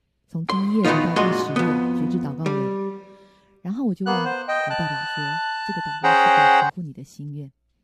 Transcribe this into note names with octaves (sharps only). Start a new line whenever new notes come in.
C6
D#3 E3 G3 B3 D#4 F4
F#2 A#2 G#3 F#4 D#5 C6
F2 B3
G3
A#3 B3 F#6
C5
D#5 G5
A5 F#6
C#4 G#4 C5 F#5 G5 A#5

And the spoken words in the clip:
从第一页读到第十页，决志祷告文，然后我就问我爸爸说：“这个祷告是否合乎你的心愿？”